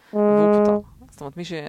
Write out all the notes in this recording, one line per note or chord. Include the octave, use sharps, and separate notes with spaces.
G#3